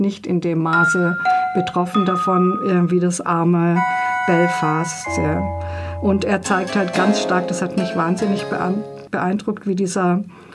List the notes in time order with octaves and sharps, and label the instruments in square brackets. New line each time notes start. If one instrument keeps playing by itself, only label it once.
[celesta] F6
F#5
D#6
[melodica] F#5 B5
[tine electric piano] F2 E4 D5 G#5 C6 C7
[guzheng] C4 C#5 A5
C#5 D5 E5 G5
F3 G#3 A3 C4 C#4 D#4
A3 G5
C#3 G#3
G#4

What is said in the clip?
nicht in dem Maße betroffen davon äh, wie das arme Belfast. Ja. Und er zeigt halt ganz stark, das hat mich wahnsinnig beeindruckt, wie dieser